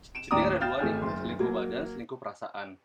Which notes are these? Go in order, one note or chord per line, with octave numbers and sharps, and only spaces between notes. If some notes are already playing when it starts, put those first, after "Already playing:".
D7 E7
D#2 A2 D4 A#5 D6 D#6
F5 G5 F6 G6 A6 E7
G#1 A3 G#4 G#5
F#1 C6
F#3 A#3